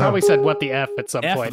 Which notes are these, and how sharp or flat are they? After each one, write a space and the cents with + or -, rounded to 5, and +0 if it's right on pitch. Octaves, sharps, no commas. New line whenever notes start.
G#4 -30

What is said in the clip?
probably said "what the f" at some F point.